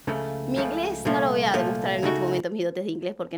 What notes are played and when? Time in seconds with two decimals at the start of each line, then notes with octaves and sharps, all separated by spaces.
0.07 C#2 C#3 F3 A3
0.56 C#2 C#3 F3 A3
1.05 C2 A#2 F3 A3
1.54 C2 A#2 F3 A3
2.02 C#2 C#3 A3 D#4 F#4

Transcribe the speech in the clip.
Mi inglés no lo voy a demostrar en este momento, mis dotes de inglés, porque